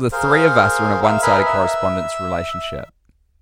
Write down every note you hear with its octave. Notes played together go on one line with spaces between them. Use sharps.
G#4 A#4 C5 F5
E5 F5
A#4 B4 D#5 G#5 A#5 B5
E5